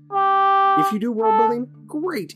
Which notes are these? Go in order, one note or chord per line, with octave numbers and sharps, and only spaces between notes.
G4
A4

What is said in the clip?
If you do world building, great.